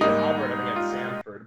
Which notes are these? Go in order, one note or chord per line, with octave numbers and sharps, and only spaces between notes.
G#2 G3 A#3 D#4
F4